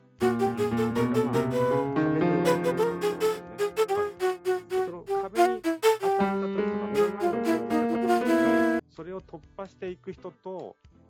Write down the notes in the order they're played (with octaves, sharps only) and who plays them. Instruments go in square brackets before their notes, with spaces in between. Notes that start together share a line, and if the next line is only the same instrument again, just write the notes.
[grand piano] A#2 [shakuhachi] F#4
[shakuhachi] G4
[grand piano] A#2
[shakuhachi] G#4
[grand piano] A#2
[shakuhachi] A4
[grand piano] A#2
[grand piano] B2 [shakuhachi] A#4
[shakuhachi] A4
[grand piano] C3 [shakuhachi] A#4
[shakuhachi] B4
[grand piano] C#3
D#3
F3
[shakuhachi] B4
B4
A4
A#4
G#4
A4
G#4
A4
G4
G#4
F#4
F#4
F#4
G4
F4
F#4
E4
A4
G4
[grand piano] G3
G#3
[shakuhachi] G#4
F4
[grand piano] A#3
[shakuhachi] E4
[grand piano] A#3 [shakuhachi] D#4
[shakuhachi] E4
[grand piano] A#3
[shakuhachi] F#4
F4
[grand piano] B3
[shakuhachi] E4
[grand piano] A#3